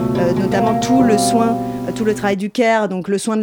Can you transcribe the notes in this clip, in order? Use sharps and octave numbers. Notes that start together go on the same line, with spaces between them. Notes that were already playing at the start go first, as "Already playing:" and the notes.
Already playing: C#2 B2 F#3 A3
G3
G#3
A#3
A#3
A#3
B2 G3 C4